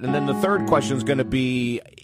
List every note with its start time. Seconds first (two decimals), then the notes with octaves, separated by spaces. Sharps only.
0.07 G#3 F#4
0.30 G#3
0.55 A2
0.79 A2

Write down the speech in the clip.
And then the third question is going to be